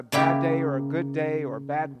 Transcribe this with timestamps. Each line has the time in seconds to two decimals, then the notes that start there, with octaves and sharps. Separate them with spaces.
0.12 C#3 A#3 E4 G4